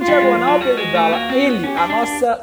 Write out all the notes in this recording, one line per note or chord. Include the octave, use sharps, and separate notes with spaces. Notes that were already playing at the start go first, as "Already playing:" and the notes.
Already playing: F4
G3
G#3
F3
F#3
G3 F#4
G#3
A3
A#3
C4
B3
C#4 G4
D4
D4
D4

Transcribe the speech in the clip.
diagonal, Pedro Dalla. Ele, a nossa